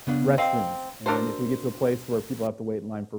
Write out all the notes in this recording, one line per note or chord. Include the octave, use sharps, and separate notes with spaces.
C#3 B3 D4
C4 D#5 F5
D4 F#4 A4 A#4 C5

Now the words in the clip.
restrooms. And if we get to a place where people have to wait in line for